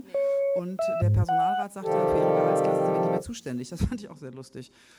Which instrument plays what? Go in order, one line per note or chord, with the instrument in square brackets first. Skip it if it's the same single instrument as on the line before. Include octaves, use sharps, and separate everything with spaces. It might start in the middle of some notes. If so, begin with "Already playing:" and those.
[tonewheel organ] C#5
E5
G#2
F#5
[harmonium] C3 D#3 F3 G3 G4 A4